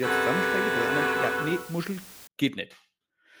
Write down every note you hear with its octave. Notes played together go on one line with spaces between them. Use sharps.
F#2 C3 F#4 A4 B4